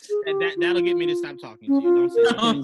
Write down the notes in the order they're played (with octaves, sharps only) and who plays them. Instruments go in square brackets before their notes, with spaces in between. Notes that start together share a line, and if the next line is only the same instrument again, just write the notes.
[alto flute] G#4
G4
F4
C#4
F4
A#4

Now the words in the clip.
that, that that'll get me to stop talking to you. Don't say oh, something.